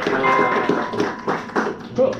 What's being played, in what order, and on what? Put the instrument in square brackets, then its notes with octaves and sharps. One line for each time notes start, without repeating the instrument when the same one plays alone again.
[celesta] B5 C6 C7